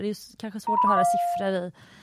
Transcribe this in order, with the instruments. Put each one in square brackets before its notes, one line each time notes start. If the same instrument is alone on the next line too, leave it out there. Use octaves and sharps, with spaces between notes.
[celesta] A#5
B5
D6
F5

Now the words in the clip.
Det är kanske svårt att höra siffror i,